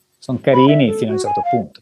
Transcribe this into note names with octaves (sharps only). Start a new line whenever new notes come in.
B5
E5
A4
F#4
G#5
F5